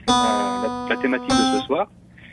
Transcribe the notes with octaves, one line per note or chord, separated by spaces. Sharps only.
B3
C4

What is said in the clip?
à la, la thématique de ce soir,